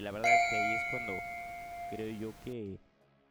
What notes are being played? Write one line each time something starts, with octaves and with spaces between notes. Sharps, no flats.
F5 C#7 D7